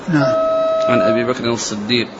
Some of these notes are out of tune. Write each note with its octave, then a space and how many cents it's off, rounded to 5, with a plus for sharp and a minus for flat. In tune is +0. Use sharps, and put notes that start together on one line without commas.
E5 -40